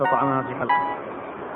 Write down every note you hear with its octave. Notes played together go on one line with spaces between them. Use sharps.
F#5 A#5
G#5 B5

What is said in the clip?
طعمها في حلقه.